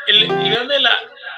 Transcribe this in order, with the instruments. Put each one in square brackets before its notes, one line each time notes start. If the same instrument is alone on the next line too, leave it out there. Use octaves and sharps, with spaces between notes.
[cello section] D3 F3 C4 F4
[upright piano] G4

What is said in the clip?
Leonela,